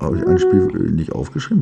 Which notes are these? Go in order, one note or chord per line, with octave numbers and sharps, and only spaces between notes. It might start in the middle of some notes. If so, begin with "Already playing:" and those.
E4
F#4
F#4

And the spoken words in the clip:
Habe ich ein Spiel nicht aufgeschrieben?